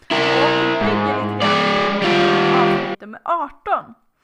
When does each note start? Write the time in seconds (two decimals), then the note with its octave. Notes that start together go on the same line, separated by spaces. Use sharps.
0.11 E4 A#4
0.81 G#2
1.42 G#3 D5
2.02 G3 F4